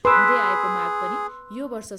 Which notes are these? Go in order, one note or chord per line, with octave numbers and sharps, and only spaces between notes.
G#4 B4 C6 E6